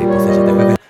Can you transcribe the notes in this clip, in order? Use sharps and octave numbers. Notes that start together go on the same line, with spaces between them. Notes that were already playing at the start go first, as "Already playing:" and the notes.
Already playing: A#2 G3
C#5
D#5
B4
D#5